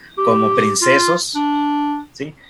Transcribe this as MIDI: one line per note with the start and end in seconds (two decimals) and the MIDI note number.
0.18 0.73 67
0.82 1.15 65
1.35 2.00 62